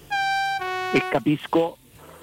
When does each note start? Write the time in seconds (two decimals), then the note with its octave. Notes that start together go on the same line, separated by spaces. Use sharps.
0.12 G5
0.60 F#4